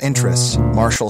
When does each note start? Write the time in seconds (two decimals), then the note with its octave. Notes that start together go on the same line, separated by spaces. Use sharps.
0.12 B2
0.50 D2 A#2